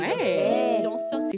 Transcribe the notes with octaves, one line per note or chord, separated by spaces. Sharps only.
B4
C#5
D#5
A3 E4 G#4 E5
B3 D#4 A4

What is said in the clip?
sorti, Ils ont sorti.